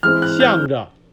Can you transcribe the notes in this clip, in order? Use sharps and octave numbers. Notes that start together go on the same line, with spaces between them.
E3 G#3 C4 F6
F#6
G6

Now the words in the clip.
向着